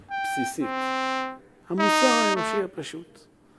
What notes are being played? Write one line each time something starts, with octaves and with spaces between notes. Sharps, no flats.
G5
C4
D#4
A3